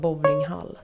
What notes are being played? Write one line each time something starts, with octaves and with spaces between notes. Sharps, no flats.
C#5